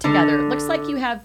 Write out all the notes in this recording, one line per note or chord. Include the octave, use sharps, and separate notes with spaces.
D3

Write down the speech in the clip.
together. It looks like you have